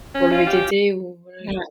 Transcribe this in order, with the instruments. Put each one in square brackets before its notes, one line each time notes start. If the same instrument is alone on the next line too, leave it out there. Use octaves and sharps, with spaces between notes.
[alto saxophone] C#4
F4
G4